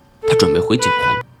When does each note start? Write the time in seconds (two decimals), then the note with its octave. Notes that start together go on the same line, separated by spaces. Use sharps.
0.23 A4
0.80 B4